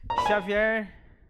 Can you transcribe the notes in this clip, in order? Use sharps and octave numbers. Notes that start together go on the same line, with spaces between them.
A#5
B5
G#5